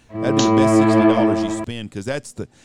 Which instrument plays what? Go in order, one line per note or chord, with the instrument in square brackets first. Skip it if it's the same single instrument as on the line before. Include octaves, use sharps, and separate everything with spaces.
[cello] A2 E4